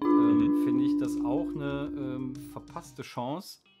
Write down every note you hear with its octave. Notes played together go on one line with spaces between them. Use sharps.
D4 F4